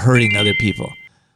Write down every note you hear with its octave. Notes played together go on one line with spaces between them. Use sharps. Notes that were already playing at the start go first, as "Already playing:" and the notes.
D7
C7
F7
G7
C7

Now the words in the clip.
hurting other people,